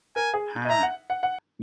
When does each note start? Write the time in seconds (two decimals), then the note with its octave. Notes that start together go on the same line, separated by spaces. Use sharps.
0.16 A#4 G#5
0.34 G#4
0.65 D#5
0.69 E5 A#5
0.83 F#5
1.10 F#5
1.23 F#5